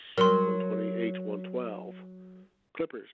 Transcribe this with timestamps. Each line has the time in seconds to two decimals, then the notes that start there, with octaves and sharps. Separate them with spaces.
0.18 F#3 A#4 C6